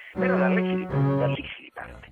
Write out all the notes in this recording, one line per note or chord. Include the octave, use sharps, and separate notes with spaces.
F#3
C#3